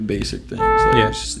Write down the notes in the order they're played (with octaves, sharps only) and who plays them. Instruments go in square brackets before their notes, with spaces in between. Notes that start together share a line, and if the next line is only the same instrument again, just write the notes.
[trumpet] A4